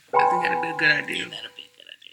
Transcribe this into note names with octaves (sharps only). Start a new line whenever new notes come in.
B4 G5 G#5 B5 C6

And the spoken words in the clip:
I think that'd be a good idea. Yeah, that'll be a good idea.